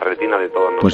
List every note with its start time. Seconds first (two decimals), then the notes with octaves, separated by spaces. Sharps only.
0.18 A#4
0.52 A#4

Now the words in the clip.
retina de todos Pues-